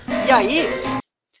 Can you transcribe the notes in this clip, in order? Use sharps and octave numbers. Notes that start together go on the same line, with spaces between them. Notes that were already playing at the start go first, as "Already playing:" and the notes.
B3 C4 D4 D#5 E5
F#4 G4 A#4 C5
C5
A#2 C4 C#4 G#4 C5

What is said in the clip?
E aí,